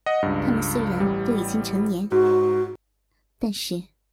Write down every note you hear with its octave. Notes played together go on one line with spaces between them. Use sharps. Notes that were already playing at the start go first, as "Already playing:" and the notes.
D#5 F#5
C#2 G2
A1 G3
G#2 F#4